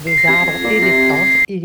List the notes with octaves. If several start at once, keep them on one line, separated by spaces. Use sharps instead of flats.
C7
A#6
C3 G#6
F2
A#2
C3 A#6
C7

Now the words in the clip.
des arbres et des plantes. Il